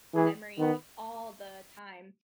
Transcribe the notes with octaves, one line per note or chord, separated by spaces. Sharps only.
E3 G#4
D#3 B3